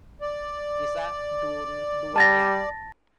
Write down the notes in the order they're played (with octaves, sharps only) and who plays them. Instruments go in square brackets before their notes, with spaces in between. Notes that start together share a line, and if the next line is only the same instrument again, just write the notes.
[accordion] D5
[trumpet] G3 [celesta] A5 A6 A#6